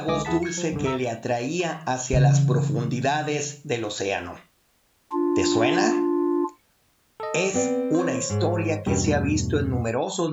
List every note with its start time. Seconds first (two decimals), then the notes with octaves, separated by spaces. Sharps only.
0.08 C2 D3 G#3 D#5 G#5 D6
0.25 E2 E4 G#4 F#5 A5 B6
0.43 G#6 C#7
0.57 F3
0.72 C2 F#2 D3
0.85 E5 A#5 E6
2.13 C#3 E3
5.12 D4 F4
7.20 A4 D#5
7.54 B3 C4 B4 D5
7.95 C5 C#5
8.30 G#2
8.86 E2 G2 B2 C#4 G4
9.06 A3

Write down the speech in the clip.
voz dulce que le atraía hacia las profundidades del océano. ¿Te suena? Es una historia que se ha visto en numerosos